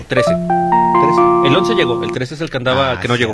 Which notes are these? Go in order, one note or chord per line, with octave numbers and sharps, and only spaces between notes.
D5
F3 E5
F4 G5
A#3 A#5
F4 C6
F4 D6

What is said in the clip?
13. ¿13? El 11 llegó, el 13 es el que andaba, Ah, que no llegó.